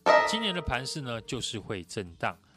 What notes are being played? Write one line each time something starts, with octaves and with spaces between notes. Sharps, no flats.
A4 A#4 D#5 E5